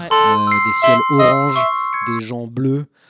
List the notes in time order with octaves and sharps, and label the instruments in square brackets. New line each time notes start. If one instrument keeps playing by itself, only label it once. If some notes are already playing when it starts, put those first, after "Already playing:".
[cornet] A4 [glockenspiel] C6
[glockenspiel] E6 C7
[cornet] E5 [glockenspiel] C6
[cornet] D#5 [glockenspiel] E6 C7
[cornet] E5 [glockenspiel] C#6
[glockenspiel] G#6 C#7